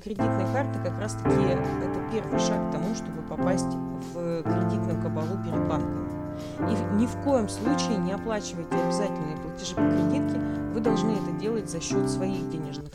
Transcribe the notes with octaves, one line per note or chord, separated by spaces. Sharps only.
A2 A3 C4
D2 C3 G3 C4 A4
F3 A3 C4
C3 F3 C4
A2 F3 A3 F4
F2 D3 F3
G2 F3 D4
F3 C4 F4 C5
F3 C4 G4 C5
G2 D3 F3 A3
D3 F3 C4 G4 C5
C3 G3 D4 G4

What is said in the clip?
кредитной карты как раз-таки это первый шаг к тому, чтобы попасть в кредитную кабалу перед банками. И ни в коем случае не оплачивайте обязательные платежи по кредитке, вы должны это делать за счет своих денежных